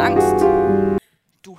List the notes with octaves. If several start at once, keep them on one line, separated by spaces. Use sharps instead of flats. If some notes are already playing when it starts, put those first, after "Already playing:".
Already playing: G2 E3 G3 F4 G4
F#4 G#4
F4 G4
G2 E3 G3